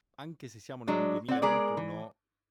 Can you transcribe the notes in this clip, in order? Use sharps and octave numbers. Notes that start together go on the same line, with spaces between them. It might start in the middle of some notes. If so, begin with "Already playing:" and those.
F#3 G#3 D4
C4 D5 F#5
G#3 B3 G#4 A#4 D5
E3